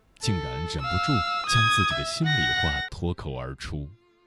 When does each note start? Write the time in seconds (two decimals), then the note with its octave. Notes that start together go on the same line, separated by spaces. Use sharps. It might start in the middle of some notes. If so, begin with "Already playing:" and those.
0.22 A4
0.81 F5 E6
1.46 D#6 G#6
1.93 E5
2.25 F#5 A#6